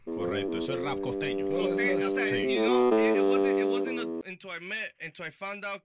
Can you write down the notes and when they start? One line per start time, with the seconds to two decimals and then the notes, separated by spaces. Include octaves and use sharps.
0.07 E2
0.19 F2
0.32 G2
0.48 E2
0.67 F2
0.85 G2
2.44 C3
2.56 A2
2.68 B2
2.91 A2
3.15 G2
3.85 E2